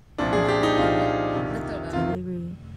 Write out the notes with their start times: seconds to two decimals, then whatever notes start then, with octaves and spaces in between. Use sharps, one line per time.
0.18 C2 A#2 F3 D4
0.33 G#4
0.48 G4
0.63 D#4
0.77 C2 A#2 F3 F4
1.35 C2 C3 D#3
1.93 C3 D#3 F4